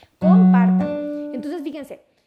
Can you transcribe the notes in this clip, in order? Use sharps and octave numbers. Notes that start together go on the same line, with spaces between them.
F#3
D4